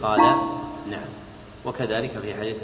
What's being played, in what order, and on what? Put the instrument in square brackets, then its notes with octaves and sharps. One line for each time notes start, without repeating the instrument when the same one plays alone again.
[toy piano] D4 E4 F5 A#5 C#6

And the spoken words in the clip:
قال نعم. وكذلك في حديث